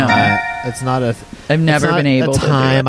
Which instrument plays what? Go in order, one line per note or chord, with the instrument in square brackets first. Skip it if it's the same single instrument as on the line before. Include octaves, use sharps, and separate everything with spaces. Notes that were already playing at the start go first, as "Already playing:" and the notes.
[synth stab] F5 F#5 A#5 A6 A#6 D7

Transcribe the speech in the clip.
not it's not a I've never been able a to time.